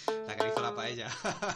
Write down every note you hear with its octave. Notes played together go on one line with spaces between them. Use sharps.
A3
A3
G#3